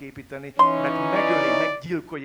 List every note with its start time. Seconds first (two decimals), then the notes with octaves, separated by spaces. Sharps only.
0.59 E3 C#4 D#4 C6
1.15 D5